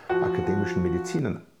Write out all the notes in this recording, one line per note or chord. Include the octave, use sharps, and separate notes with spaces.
F3 F#4
F3
F3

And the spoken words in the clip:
akademischen Medizinern